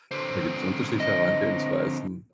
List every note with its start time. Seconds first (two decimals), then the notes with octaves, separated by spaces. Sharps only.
0.11 D3 C4
1.00 D#5